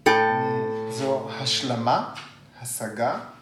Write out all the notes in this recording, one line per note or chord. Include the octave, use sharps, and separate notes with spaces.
A2 A4 G5